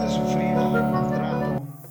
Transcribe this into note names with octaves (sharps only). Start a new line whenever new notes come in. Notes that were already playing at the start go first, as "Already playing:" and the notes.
Already playing: D2 D3 F#3
B4
A#4
F#4
D5
B4
D5